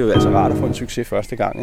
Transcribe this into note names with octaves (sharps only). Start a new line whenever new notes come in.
F#1 G#2 F#4 D#6 G7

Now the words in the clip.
jo altså rart at få en succes første gang.